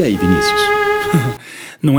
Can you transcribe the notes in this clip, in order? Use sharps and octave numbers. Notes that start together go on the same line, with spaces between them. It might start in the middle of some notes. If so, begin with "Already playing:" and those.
G#4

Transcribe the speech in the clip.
aí, Vinícius? não